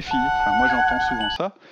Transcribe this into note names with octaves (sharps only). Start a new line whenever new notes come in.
F#5 A5
A5
G#6
F#7